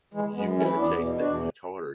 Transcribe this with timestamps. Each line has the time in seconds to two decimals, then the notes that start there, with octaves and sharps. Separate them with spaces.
0.14 E3 G#3
0.35 F#2 G#3 B3
0.55 E3 A3 C#4
0.73 C#4
0.76 E2 B3 D4
0.98 B2
1.19 E2 D4 F#4